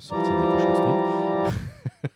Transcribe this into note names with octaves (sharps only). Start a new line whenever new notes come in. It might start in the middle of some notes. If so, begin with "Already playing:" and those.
E3 F3 G3 D5 A#5